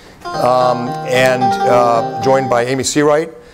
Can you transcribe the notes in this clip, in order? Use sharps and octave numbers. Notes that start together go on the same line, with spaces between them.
F4
D#3 D#4
D#3 F4
D#3
G3
G3 G4
A#4
G4
C3
D#3
G3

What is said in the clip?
um, and uh, joined by Amy Searight,